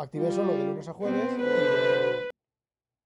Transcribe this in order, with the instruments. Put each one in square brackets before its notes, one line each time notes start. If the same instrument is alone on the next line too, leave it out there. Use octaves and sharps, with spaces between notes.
[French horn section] G3 F4
[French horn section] B2 [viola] B3 C4
[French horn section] F#2 D3 C5 [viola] B4